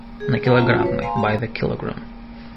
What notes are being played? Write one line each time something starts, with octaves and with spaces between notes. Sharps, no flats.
G#4
C5 F#5 A#5
C#4 F4 F#4 E5 A5
B4 C#5
F5 G#5 A#5 C6
G4 F5 B5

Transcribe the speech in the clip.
На килограммы. By the kilogram.